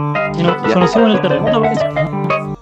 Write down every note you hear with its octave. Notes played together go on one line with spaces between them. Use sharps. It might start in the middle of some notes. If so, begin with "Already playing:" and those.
Already playing: D3
G3 D#5 F5
B3 A4 B4
A4 B4
B3 G#4 A#4
A#4 C5
D3 B4 C#5
C5 D5
D3 C#5 D#5
E5 F#5
D#5
D3 D5 E5
D#5 F5
G3
C#5 D#5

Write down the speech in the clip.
Y nos conocimos en el terremoto, parece. ¿no?